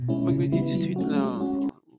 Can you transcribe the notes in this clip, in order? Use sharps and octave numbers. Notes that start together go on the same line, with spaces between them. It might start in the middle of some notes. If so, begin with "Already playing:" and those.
Already playing: B2
G#3 C#4 E4
C#3
E3 G3 B3 E4
F#3
A3 C#4 F#4
G#3
C#4 F#4